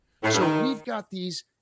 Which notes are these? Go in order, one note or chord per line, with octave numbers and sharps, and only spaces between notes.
A2
G2
D#3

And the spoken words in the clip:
So we've got these